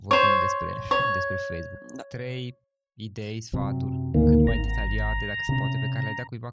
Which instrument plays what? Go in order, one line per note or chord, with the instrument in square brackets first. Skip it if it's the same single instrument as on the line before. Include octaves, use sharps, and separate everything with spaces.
[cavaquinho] C5 C#5
C#5
[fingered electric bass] F#2 C3 F#3
[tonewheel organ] D2 D#3 A#3 [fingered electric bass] G#2
[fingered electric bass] G#1 [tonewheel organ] A#5
[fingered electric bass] C3 C#4